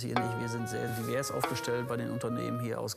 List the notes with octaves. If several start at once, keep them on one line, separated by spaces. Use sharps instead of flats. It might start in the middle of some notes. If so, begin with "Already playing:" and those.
F#3 A#4
F#4
G#4
E3 A#4
C#5
D#5